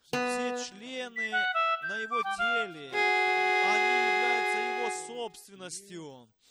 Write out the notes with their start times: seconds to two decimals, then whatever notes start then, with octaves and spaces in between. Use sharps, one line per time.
0.13 B3
1.16 B6
1.32 F#5
1.54 E5
1.83 G6
2.11 D6
2.24 G5
2.38 F5
2.94 F#4 G#4